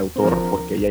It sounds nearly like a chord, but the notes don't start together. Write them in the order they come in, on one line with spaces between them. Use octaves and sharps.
C4 A#4 F3